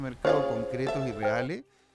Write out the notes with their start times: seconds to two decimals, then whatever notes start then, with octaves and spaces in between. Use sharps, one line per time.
0.25 C#4 F4 G#4 C5
0.87 A4 E5
1.23 C5 G5